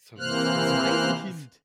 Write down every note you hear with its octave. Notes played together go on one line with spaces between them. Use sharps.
C3 E3 A#3 C5 F6 F#6